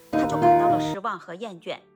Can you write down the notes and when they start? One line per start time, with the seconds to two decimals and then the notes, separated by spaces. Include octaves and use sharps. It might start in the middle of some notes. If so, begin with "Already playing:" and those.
0.13 D#2 D#4
0.31 D#3
0.42 F4
0.51 D#2
0.70 D#3